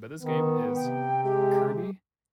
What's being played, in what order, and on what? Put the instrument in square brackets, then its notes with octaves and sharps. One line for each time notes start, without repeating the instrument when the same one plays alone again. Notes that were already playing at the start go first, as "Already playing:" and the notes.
[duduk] D#3 [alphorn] B3
[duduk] C3 [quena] G5
[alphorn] G#3 [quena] G4